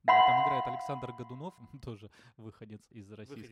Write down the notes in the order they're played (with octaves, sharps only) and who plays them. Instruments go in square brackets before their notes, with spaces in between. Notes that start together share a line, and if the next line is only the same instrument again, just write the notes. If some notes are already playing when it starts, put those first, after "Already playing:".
[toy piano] F5 F#5 B5 C6